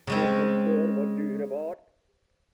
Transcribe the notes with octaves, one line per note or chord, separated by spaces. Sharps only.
C#3 G#3 C4